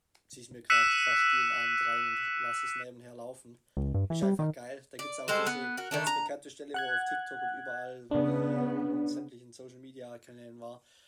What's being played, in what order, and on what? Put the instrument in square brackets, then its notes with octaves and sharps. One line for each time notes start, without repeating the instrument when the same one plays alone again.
[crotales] E6 F#6 B6 C#7 D#7 E7
[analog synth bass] C#2
G2
E3
G3
D#3
[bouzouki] D5
G3 G#3 A4 C5
B3
F#4 A#4
D#3 A3 D4
A#5
[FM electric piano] F#5 F#6 G#6
[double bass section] C#3 B3 [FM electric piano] D4